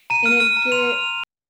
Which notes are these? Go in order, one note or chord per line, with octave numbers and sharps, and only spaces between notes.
A#5 D#7
F6
F6
A#5
C6 F7
F6
F6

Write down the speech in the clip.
en el que